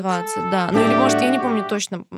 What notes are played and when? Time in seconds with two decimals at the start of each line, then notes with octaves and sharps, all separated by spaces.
0.09 A4
0.74 A2 G3 D4 G4 A4 E5
1.05 F#4
1.39 G4